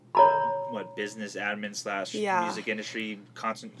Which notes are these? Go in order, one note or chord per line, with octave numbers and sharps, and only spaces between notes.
C#5 A#5 B5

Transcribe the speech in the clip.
what business admin slash Yeah. music industry constant.